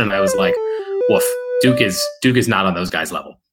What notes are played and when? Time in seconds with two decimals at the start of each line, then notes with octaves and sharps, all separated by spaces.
0.12 D5
0.28 C5
0.34 B4
0.57 A4
0.79 G4
1.01 B4
1.67 D5